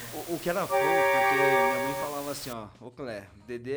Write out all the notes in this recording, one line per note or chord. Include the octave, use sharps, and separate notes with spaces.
G4 C#5 A#5 D6